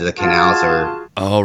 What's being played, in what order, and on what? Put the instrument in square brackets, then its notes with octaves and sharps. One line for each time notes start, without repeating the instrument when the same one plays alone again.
[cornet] F4 [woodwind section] F#4 G#4 A5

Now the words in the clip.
of the canals are all